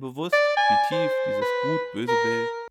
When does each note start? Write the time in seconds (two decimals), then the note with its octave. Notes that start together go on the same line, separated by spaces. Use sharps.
0.33 D5
0.57 G#5
0.92 C5
1.41 B4
2.08 A#4